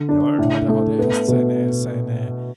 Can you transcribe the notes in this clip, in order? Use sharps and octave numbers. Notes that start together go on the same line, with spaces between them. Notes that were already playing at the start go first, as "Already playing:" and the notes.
Already playing: D3
D4
A2
A3
B3
B2